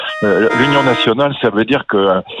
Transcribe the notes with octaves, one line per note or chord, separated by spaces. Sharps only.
D#5
D#4 E4 A#4 D#5 F5